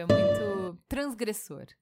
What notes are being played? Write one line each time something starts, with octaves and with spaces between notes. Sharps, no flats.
D5